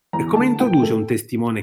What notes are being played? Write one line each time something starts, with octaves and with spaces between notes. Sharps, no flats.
E2 A#5
D3 A3 A5
A#2 G5
A3 A4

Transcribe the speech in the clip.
E come introduce un testimone